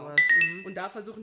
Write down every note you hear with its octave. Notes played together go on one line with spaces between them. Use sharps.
B6
A#6
E7